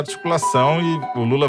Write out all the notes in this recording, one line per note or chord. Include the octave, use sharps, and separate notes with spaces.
G4
G5
B5
F#4
F#4
D4
F#5
D#4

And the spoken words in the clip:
articulação e o Lula